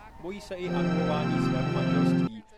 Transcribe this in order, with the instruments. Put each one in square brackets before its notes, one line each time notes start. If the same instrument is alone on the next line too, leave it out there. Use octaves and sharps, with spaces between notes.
[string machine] D#2 C3 F3 G5 E6